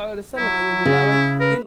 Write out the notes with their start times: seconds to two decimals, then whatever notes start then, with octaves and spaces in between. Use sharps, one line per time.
0.37 F#3 E4
0.85 C#3 C#4
1.41 A#4 B4